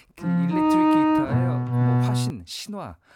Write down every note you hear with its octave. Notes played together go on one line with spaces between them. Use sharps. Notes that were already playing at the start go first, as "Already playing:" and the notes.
F3
D#4
B2
B2